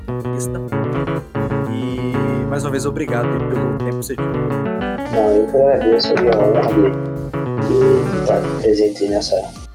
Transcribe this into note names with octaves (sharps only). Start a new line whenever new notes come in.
B2
B2
A2 C#3
B2 D3
C#3 E3
C#3 E3
A2 C#3
A2 C#3
A2
B2
B2
A2 C#3
B2 D3
C#3 E3
B2 D3
A2 C#3
B2
C#3 E3
B2 D3
A2 C#3
F#3 A3
G3 B3
C#4
D4
A3 C#4
B3
A3 C#4
A3 C#4
F#3 A3
D3 F#3
B2 D3
C#3 E3
C#3 E3
C#3 E3
B2
A2 C#3
B2
A2 C#3
B2 D3
G3
D3 F#3
D3 F#3
C#3 E3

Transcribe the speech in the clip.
conquista. E mais uma vez, obrigado pelo tempo cedido, viu? Não, eu que agradeço a honra de, de, de estar aqui presente nessa,